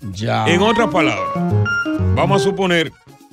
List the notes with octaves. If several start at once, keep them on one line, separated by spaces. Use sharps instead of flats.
G3
A#5
D4
D#4
C#5
F3
G#2
F6
D#4
F#2
C#3
G4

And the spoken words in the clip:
Ya. En otras palabras, vamos a suponer